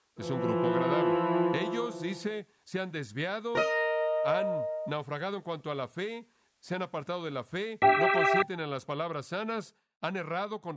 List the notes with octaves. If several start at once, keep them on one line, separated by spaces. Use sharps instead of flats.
E3 F3
A#4 D#5
G4 E5 G5